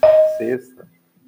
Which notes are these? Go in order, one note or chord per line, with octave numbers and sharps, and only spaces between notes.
D#5